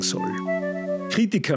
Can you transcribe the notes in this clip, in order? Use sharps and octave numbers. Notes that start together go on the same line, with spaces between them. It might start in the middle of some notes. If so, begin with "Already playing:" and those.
Already playing: F#3 C#4 F#4
A5
C#6
E5
D5
E5
D5
C#5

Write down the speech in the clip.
soll. Kritiker